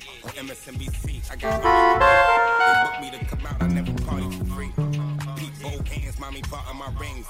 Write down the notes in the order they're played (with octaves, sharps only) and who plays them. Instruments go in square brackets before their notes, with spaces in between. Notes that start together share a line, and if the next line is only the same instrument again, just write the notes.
[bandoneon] A3 G4
[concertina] F4 B5 [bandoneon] F#4 A4
[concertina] C5 C#5 [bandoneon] F5 A5 C6
[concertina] A#4
[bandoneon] F#5 F#6
[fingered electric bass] F2
B1
F#2
D3